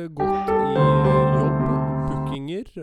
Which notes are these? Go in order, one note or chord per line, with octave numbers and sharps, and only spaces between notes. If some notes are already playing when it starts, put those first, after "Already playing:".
G3 G4
G3 A4
D2 C5
G3 C5
C3
C3